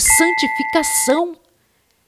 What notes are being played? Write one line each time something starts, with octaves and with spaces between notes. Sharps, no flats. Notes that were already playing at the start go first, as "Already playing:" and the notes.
A5 B6 C7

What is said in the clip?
santificação.